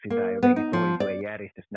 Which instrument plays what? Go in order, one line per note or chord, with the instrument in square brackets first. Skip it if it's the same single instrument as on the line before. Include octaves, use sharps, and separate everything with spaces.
[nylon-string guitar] A#3
B3
D#4
F3
D5